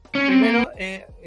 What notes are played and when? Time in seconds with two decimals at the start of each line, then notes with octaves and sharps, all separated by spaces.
0.15 C#4
0.29 C4
0.42 A#3